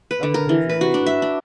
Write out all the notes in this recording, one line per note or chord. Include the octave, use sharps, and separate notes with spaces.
B4
D3
A#4
E3
B4
F#4
D4
E5
D4